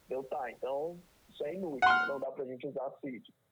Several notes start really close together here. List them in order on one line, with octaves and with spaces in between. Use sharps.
F#5 C6 F6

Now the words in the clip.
Tá, então isso é inútil, não dá para a gente usar CID.